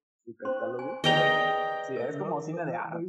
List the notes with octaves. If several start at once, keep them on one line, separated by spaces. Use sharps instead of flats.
C#4 C5 C6
G#5
G#4 B4 D5 D#5 G5 A#5
A#4 E5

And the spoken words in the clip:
su catálogo. Sí, es como cine de arte.